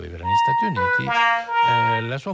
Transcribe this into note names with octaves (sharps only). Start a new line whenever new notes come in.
A#5
B4
A#3
A#4